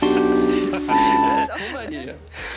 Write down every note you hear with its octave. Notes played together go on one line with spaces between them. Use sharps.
B1 D4 F#4 G4 C6
C#2 A5 B5